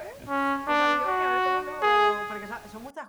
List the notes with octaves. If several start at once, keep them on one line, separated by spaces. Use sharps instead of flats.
C#4
D4
F#4
G#4